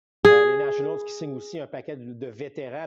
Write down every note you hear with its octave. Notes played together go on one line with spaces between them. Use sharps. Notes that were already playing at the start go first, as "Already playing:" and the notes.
G#4